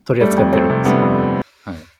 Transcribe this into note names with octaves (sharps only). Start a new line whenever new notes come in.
G3 A3
F2
F2 A3 C4
C3
G3 B3 D4
F2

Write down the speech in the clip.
取り扱ってる。そう。はい。